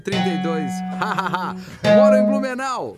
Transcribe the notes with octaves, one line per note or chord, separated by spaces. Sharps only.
F#3
G#3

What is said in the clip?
32. Hahaha. Moro em Blumenau.